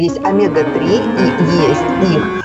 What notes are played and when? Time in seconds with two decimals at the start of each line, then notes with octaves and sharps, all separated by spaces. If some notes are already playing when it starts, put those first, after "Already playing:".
0.08 C#4
0.23 G#2 D4
0.34 A2
0.45 A#2
0.54 C3 D#4
0.65 C#3 D4
0.75 C3 C4
0.85 G#2 B3
0.96 A3
1.06 A#3
1.16 C3 B3
1.27 C#3
1.37 D3
1.47 D3 C#4
1.58 D#3 D4
1.68 D#3 F4
1.78 E3 F4
1.89 F3 C4
1.99 F#3 G3
2.10 G#3